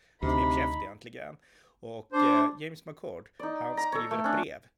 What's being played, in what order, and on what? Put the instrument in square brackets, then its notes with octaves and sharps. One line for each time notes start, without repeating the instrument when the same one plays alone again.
[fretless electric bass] D2 [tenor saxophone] C3 [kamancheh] D#4 B5
[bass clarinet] D4 [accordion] C5
[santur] D#4 D5
A#5
A4 C#5
A3
C#4 D4